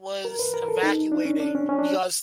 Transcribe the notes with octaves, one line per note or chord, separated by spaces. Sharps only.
A#4
B4
A#4
A4
D#4
D4
C#4
D4
C#4
C#4
D4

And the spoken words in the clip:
was evacuating because